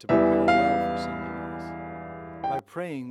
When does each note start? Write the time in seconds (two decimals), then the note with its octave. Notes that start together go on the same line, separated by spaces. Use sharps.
0.09 E2 E3 G3 E5
0.48 F5
2.44 G5